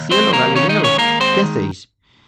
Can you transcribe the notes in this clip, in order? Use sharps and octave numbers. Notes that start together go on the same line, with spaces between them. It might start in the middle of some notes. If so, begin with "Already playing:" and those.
Already playing: D#2
F#3 C4 C5
D#2 A#3 A#4
D#3 C#4 C#5
D#4 D#5
G#3
C#4 C#5
D#2 A#3 A#4
G#3 C4 C5
D#3